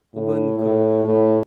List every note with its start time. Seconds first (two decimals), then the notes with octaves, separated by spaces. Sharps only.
0.14 A2
0.59 A2
1.04 A2